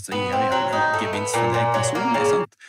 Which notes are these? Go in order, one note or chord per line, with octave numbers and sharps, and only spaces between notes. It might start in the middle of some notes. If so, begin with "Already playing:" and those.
B3
C4
F#3
D#4
A3
B3
A#2
A#2
F#3
A#3
C#3